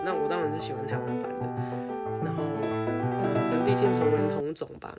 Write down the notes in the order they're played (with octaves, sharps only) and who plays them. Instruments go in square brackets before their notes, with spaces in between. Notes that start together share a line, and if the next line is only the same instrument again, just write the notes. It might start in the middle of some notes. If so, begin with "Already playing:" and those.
Already playing: [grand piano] G4
A3
A3
A2
A2
A3
B2 B4
B3 A4
B3 G4
B2
B2
B3
A3 G4
A2
E3
A2 E4
A3
E4
A2
B3 E4
G4
B2
G4
G3 E4
B2 E4
B3
G4
B2
B3 A4
A2
G3